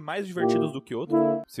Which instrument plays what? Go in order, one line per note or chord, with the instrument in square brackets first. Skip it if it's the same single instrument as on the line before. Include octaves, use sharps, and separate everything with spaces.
[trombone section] A#2 A#3 E4 G4
D3 A#3 E4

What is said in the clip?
mais divertidos do que outros. Se